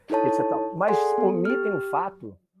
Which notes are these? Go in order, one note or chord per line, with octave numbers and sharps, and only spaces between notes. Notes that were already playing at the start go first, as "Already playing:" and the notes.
D#4 E4 A4 C#5 A5
G#4 A4 D5 F#5 G#5 C6
B3 A4
G4 F6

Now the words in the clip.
etc. Mas omitem o fato